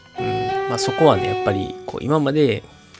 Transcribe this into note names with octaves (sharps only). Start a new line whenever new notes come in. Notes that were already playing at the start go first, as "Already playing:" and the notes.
F#4
G4
G4
F#4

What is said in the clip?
うんまあ、そこはね、やっぱりこう今まで、